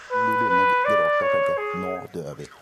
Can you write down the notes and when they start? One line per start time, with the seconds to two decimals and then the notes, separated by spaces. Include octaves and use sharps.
0.11 B4
0.49 B4
0.85 D5
1.21 C#5
1.58 G#4